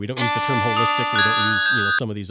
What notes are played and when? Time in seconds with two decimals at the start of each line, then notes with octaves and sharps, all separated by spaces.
0.16 D4
0.77 D#6
1.16 F#6 G#6
1.66 G6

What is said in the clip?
We don't use the term holistic or we don't use, you know, some of these